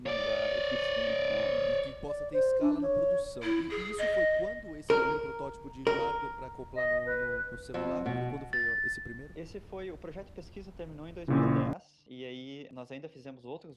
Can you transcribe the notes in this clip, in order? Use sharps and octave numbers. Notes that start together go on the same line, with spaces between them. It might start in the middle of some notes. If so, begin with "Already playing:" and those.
C#5 D5
D5
C5
D4
C#5
E4
G#4
D#5
A#4
A#4
D#5
B4
F2
B2
A6
A#1 A#2 C#3 E3